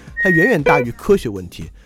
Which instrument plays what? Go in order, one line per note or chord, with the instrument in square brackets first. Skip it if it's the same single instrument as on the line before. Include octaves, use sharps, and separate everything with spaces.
[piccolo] A#6
[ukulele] B4 [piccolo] D7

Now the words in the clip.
它远远大于科学问题，